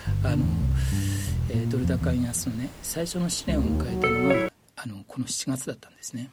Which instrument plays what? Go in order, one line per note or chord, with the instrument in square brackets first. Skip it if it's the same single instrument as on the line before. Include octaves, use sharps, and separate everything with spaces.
[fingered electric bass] G1
D3
E2
C2
G2
E1
A#2
F2
E2
[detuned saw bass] C#2
D#2
F#3
[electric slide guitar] A4
E4 C#5